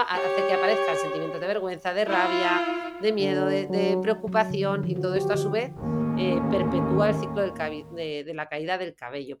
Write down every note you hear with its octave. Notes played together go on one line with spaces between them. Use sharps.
G4 C#5
E4 F4
D3
F#3
F#3
D3
D#3
F3
F#4
G4
D3
D#2 A2 A#3 C#4